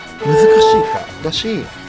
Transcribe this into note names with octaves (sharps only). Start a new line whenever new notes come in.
A4